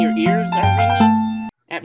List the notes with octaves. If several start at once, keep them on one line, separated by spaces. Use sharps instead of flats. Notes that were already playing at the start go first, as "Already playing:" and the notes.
Already playing: A3 F5
F3 F5
A5
G2 G5
F5
G5
A3 A5